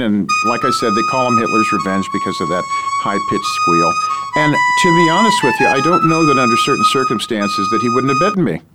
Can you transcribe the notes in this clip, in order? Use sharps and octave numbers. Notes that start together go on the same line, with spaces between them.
D#6
D#6
E6
D#6
D#6
C#6
C#6
D#6
C#6
B5
B5
A5
G#5
D#6
E6
E6
D#6
D#6
D#6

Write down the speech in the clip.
And like I said, they call him Hitler's Revenge because of that high pitched squeal. And to be honest with you, I don't know that under certain circumstances that he wouldn't have bitten me.